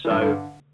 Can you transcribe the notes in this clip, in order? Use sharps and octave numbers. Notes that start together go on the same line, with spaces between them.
E3
G2
A2
G2
D3